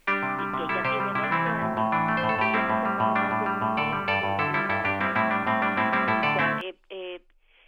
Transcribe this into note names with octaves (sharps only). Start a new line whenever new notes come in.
G3 D4 G4
C3
G3
C3
G3 E4 A4
C3 G4 C5
G3
C3 E4
D4
E3 C4 E4
A3
A2
A2
E3 D4
A3
C5
A2
A4
A2 G4
G3 C4 E4
A2
G3
A2
G3 D4
A2
G3
A2
D3 A4 D5
G3
G2 A4 D5
G2
D3 E4 A4
G3 E4 A4
G2 E4 A4
G2 D4 G4
G3 C4 E4
A2 C4 E4
G3 D4
A2 C4
G3 D4
A2 C4 E4
G3 C4 E4
A2 E4 A4
D3 A4 D5
A3 C4 E4